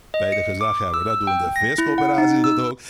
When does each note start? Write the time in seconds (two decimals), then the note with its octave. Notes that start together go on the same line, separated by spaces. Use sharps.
0.14 D#5
0.32 C#7
0.61 D6
0.94 E6
1.10 E6
1.27 G5
1.56 A#6
1.78 E4
1.98 F#5
2.18 D#4
2.44 E6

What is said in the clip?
Bij de gezaghebber. Dat doen de viscoöperatie doet dat ook.